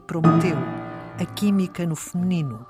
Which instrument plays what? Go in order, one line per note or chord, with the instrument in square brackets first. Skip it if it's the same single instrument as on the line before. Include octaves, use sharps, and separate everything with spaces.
[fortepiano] A#1 E3 D#6